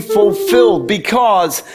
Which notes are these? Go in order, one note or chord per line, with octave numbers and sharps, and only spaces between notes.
A4
F4
G4
F4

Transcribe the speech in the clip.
fulfilled because